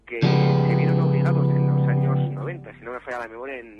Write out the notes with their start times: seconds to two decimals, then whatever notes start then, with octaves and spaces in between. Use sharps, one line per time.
0.22 C#3 F3 G3 G#3 B3